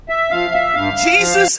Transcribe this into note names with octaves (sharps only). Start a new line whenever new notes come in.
E5
F3 F5
E5
G2 F5
F3